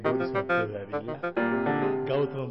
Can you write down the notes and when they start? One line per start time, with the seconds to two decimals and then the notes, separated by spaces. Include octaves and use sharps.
0.04 C3 D#3
0.19 F3
0.34 G3
0.49 F3
0.92 D3
1.07 D#3
1.23 F3
1.36 A#2 G3
1.51 C3
1.66 D3
1.80 C3 G#3